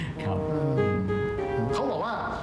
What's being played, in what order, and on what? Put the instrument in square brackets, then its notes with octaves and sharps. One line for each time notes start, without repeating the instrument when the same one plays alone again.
[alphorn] D#3
[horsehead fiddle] G#4
G#4
[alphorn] C#3 [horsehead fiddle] G4
[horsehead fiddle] G#4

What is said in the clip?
ครับเออเขาบอกว่า